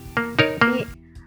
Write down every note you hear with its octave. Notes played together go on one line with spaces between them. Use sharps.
A#3
D#4 A#4 C#5
A#3